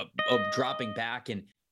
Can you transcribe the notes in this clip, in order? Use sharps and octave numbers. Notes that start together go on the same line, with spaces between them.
D#5